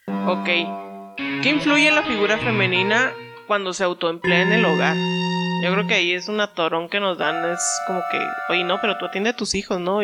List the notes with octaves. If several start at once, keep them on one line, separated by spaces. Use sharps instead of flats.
G2 G3
C#3
E3
D#4
G#4
D#3
B2
A#4
F3 F#4 A#5 A6 C7
D5 F5 F#5 E6